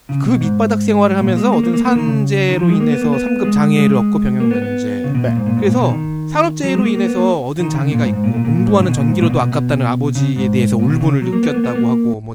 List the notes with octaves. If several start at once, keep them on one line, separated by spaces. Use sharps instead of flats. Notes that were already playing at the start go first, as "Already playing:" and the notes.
C#3
B2
G#2
A#2
G#3
A#3
A#3
A#3
A#3
D#3
C#3
D#3
F3
G#3
A#3
B3
A#3
B3
G#3
G#3
G#3
A#3
B3
B3
C#3
B2
A#2
G#2
A#2
G#2
A#2
B2
D#3
F#3
G#3
A#3
A#3
B3
A#3
D#3
C#3
A#2
G#2
G#2
A#2
A#2
A#2
A#2
G#2
A#2
C#3
B2
A#2
G#2
A#2
B2
B2
B2
C#3
G#2
A#2
B2
C#3
F#3
A#3
B3
A#3
B3
A#3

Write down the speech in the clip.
그 밑바닥 생활을 하면서 얻은 산재로 인해서 3급 장애를 얻고 병역 면제. 네. 그래서 산업재해로 인해서 얻은 장애가 있고 공부하는 전기료도 아깝다는 아버지에 대해서 울분을 느꼈다고 하고 뭐